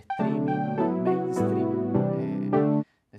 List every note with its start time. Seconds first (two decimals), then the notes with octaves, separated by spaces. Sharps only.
0.10 G5
0.19 D3 F#3 A3 D4 A5
0.48 G5
0.78 F#3 B3 E4 A4
1.07 F#4
1.36 A2 G3 B3 E4 F#4
1.94 C3 E3 G3 D4
2.53 D3 A3 D4 G4